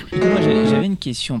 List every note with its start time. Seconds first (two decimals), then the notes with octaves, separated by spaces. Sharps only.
0.12 F#3
0.21 G#3
0.30 G#2 A3
0.54 G#2
0.66 C#4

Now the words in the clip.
Du coup, moi, j'avais une question.